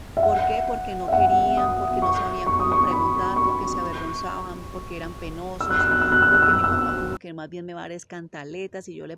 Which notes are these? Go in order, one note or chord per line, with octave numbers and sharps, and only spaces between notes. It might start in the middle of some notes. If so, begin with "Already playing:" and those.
E5
F#5
E5
F#5
D#6
C#6
C#6
D#6
C#6
B5
C#6
E6
F#6
E6
F#6
E6
F#6
E6
F#6
E6
F#6
E6